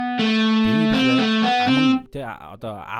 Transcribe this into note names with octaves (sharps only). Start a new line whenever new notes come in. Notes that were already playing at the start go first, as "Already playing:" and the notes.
Already playing: B3
A3
C4
A3
B3
C4